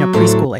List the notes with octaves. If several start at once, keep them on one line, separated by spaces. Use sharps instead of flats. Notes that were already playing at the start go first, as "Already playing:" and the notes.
Already playing: F#3
A2 A4 C5